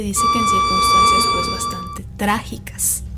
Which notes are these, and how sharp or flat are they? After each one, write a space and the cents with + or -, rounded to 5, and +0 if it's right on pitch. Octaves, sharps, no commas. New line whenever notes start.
D6 -20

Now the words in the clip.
dice que en circunstancias pues bastante trágicas.